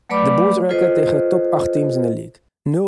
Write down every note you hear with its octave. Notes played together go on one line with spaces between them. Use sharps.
F#3 A3 B4 D5 B5 D6
F4 A4 B4 C5 D#5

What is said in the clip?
de Bulls record tegen de top 8 teams in de league.